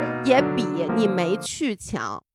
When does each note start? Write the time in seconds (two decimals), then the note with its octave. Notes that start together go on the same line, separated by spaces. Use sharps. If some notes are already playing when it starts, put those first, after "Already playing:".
Already playing: B2 A#3 D#4
0.38 D3 F#3 D4
0.88 D3 F3 A#3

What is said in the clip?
也比你没去强。